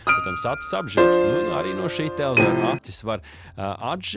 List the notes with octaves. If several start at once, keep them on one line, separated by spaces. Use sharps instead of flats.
D#6 F6 D7
F3 D4 F4 C5
A2 C3 F3 D#7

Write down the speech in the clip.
Protams, acis apžilbst. Nu, arī no šī televizora acis var uh,